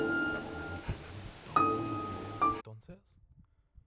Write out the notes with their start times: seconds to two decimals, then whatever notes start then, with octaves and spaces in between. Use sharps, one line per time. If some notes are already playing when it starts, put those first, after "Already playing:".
Already playing: F6
1.56 D#6
2.42 D6